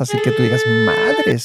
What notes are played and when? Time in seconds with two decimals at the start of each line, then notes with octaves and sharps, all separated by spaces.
0.09 G#4
0.17 A4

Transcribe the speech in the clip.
Así que tú digas, madres.